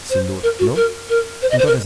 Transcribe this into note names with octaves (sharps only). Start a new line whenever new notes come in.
C5
A#4
F#4
A#4
A#4
C5
D#5
C5
A#4